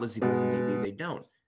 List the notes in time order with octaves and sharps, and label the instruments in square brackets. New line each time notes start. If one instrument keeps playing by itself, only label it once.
[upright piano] B2 G#3 B3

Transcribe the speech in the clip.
Lizzie Borden, maybe they don't.